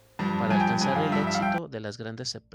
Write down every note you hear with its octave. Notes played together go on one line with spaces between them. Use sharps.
G2 F3
G2 F3 G#5
G5
G2 F3 G#5
F5
G2 F3 E5
E5
F5
G5